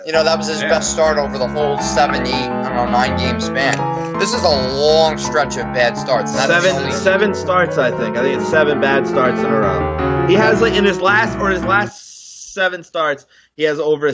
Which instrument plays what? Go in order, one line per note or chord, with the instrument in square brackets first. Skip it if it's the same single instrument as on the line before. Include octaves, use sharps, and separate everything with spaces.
[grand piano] C#2 G5 A5
G#3
G#3
C#2
C#2
C#2
C#2
C#2
G#3 F#5 G#5
C2 G5 A5
C2 G5 A5
B2
B2 G5 A5
G#3
C2
G#3
F2
A3
E3
C#3
E3 G#5 A#5
E3
A3 A#5 C6
F2 A5 B5
C#2
C#2
C#2
C#2
B2 A5 B5
C#2
A#5
C#2 G5 A5
G#3
D3 G5 A5
A3 F#5 G#5
D3 C#5 D#5
D3 C5 D5
F#2 F#4 G#4
A#4
A3 G4 A4
F#3 G#4 A#4
F#2 A4 B4
D#3
D#3
B4 C#5
F#3
A#4 C5
A3
F#3 A4 B4
G#2 G#4 A#4
G#2 E4 F#4
A3 F4 G4
F3 F#4 G#4
F3
G4 A4
A3
G4 A4
C#3
D#2 G4 A4
D#2
C#3 F#4 G#4
F3
A#2 E4 F#4
C2
F#3
F#3
A#2
C2
C2
A#2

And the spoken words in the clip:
You know, that was his Yeah. best start over the whole seven, eight, I don't know, nine game span. This is a long stretch of bad starts, and that's seven the only seven starts, I think. I think it's seven bad starts in a row. He has like in his last or his last seven starts, he has over a